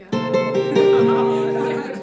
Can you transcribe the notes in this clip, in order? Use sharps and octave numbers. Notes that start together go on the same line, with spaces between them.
C3 D#3 A#3 A4 C5
A4 C5
G4 A#4
G4 A#4
C3 D#3 A#3